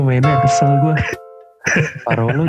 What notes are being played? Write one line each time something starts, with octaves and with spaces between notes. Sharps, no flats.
A4 C5 F5 C#6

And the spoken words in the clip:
mainnya kesel gue. Parolo